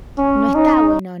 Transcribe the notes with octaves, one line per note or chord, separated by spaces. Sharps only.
C#4
D#4